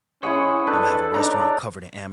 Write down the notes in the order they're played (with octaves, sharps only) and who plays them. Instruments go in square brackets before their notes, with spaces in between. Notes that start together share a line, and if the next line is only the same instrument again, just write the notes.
[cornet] C#4 [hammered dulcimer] E4 G#4 D#5 [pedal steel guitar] C5 C#5 F#5
[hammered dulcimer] D4 [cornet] A4 [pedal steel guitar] B4 F#6 G6
[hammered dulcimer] D4 D5 [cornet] D#4 [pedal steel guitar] C#5 A#5